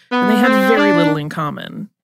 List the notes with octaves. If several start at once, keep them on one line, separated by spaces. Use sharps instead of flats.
B3
C4
D4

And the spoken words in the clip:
and they had very little in common.